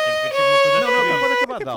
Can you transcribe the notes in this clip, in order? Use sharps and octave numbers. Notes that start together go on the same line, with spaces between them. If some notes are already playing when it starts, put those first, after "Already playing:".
Already playing: D#5
C#5
B4